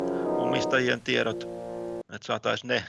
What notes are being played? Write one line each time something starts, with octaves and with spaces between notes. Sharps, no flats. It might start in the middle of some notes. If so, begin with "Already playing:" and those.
Already playing: F#2 C#3 F3
B3 D#4
A#2 F3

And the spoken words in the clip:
omistajien tiedot, että saataisiin ne,